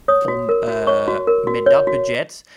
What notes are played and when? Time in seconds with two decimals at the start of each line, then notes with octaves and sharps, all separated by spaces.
0.08 C#5 D#6
0.28 F#4
0.49 A#4
0.68 F#4
0.87 C#5 C#6
1.08 F#4
1.27 A#4
1.47 F#4
1.66 C#5
1.87 F#4